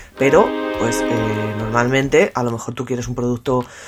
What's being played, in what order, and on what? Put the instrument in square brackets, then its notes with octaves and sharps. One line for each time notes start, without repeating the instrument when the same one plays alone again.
[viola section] C4 D#4 G4 G#4 C5